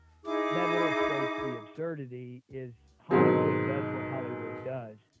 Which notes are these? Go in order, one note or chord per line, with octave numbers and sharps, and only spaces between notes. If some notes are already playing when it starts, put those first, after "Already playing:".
D#4 E4 G#4 D6
G#2 B2 D#3 F#3 G#3 C4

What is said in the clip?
that illustrates the absurdity is Hollywood does what Hollywood does.